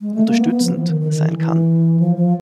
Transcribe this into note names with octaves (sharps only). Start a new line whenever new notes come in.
G#3
A3
A#3
B3
B3
F3
E3
D#3
D#3
D#3
E3
E3
F3
F3